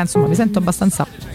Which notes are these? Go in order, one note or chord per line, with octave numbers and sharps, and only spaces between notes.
B2 G#4
G#3